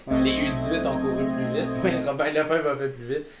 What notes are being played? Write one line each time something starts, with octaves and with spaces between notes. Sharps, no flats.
B1 A3 C4 D#5 G#6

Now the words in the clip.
Ouais. Les U18 ont couru plus vite. Ouais. Robin Lefebvre a fait plus vite.